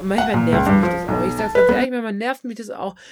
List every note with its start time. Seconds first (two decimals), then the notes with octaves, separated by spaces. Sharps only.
0.18 F#5
0.34 A#2
0.52 C#2
0.66 G2
0.83 F3
1.08 B1
1.39 A5
1.55 B4
1.69 B3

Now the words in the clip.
Und manchmal nervt mich das auch. Ich sag's ganz ehrlich, manchmal nervt mich das auch,